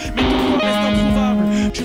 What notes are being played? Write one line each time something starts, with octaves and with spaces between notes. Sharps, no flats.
B3 C4 D#4 F#4 G4
G#3 D#5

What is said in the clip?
Mais ton corps reste introuvable. Tu